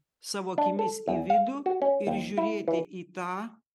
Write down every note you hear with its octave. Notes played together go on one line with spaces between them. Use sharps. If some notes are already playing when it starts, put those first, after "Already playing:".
D4
A4
E2
F5
F#4
C#4
D#2
E4
E3